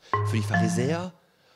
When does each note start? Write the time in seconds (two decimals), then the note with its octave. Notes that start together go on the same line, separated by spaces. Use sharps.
0.14 G#2
0.54 F3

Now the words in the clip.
für die Pharisäer